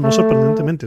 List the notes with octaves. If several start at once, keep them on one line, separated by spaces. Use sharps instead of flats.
A3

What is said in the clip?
no sorprendentemente,